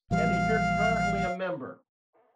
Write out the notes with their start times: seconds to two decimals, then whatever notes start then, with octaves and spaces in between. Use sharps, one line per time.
0.11 A#1 E3 G3 F5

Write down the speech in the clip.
And if you're currently a member,